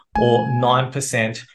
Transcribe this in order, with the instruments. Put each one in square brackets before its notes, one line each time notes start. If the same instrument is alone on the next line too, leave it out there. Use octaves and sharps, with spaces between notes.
[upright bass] A3 [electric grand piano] G#5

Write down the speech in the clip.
or 9%